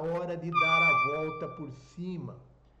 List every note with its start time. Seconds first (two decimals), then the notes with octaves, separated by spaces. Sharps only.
0.55 D6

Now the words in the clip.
hora de dar a volta por cima,